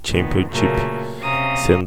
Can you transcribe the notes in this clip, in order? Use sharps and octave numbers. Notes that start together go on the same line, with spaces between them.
A#2 D#3 B3
A#2 C#3 F#3 A3 A#3
C3 C#4 F5 A#5 C6 D#6